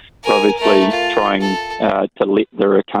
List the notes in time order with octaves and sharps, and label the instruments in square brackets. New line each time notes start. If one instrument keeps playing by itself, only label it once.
[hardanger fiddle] A#4 G#5
A3 A#4
F4
A4